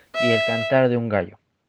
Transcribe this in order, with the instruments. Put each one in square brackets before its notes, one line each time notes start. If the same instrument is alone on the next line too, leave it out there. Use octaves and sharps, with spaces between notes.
[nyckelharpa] E5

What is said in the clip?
y el cantar de un gallo.